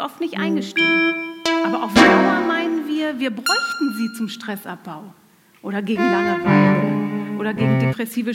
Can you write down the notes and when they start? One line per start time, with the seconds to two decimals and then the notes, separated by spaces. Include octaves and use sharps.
0.34 G3
0.76 E4 G#6 D7 G7
1.45 E4
1.96 G3 A#3 C4 D#4 E4 F#4
3.46 F6
5.97 F4
6.45 D3 G3
6.77 G#3
7.58 C3